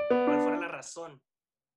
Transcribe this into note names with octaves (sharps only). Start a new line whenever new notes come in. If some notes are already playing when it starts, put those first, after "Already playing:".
Already playing: D5
B3
D4